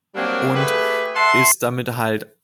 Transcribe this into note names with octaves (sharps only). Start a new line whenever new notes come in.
F#3 G3 A#3 C4 D4
A3 G4 G#4 B4
E5 F#5 A5 C6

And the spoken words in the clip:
und ist damit halt